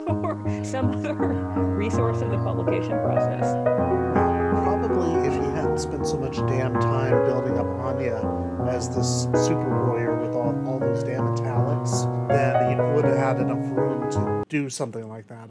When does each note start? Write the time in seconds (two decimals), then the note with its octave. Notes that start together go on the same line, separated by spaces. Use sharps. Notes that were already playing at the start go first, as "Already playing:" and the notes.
Already playing: D#4 G#4
0.08 G#2
0.45 G#2
0.82 G#2
1.19 F#2
1.56 F#2
1.93 A#2
2.30 A#2
2.67 D#4 B4 D#5
2.91 C#5 F5
3.04 B2
3.16 D#5 F#5
3.41 B3 C#5 F5
3.66 B4 D#5
3.78 F2
3.91 F#4
4.15 F2 G#4
4.40 G#4
4.52 F2
4.64 G#4
4.89 B3 F#4
5.14 F#4
5.26 C#2
5.39 G#4
5.63 D#2 F#4 A#4
6.00 D#2
6.37 A#2
6.75 A#2
7.12 C#4 G#4 B4
7.49 F#2
7.85 C#4
8.23 F2
8.59 B2
8.97 B2
9.33 D#4 G#4 B4
9.71 A#2
10.07 D#4
10.44 C#3
10.81 A#2 A#4 C#5
11.19 A#2
11.56 B2
11.92 B2
12.29 B2 C#5 F5
12.54 D#5 F#5
12.67 B2
12.79 B4 D#5
13.03 C#3 A#4 C#5
13.40 C#3
13.77 D#4 G#4 B4
14.02 G#4
14.15 G#2
14.27 G#4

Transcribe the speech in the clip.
or some other resource in the publication process Well, probably if he hadn't spent so much damn time building up Anya as this super warrior with all, all those damn italics, then he would have had enough room to do something like that.